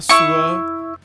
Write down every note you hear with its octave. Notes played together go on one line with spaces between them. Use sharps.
E4 C#6